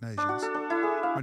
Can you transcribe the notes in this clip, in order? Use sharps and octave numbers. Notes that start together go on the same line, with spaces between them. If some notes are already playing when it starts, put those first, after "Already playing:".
D4
F#4
A4
D4
E4
G#4
F5